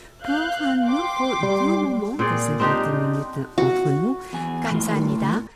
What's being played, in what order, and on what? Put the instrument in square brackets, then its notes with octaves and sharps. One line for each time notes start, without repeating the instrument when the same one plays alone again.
[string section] F5 F#6 G6
G5 C6 D6
[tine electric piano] G3
[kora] A#2 C4 G#4 D5
C4 D4 D#4 G4
[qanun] F#4
[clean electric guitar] E2 G#5
A2 F4